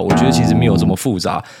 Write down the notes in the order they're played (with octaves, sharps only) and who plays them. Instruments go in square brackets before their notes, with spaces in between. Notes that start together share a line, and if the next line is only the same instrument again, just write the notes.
[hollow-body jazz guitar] E2 A#2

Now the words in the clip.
我觉得其实没有这么复杂，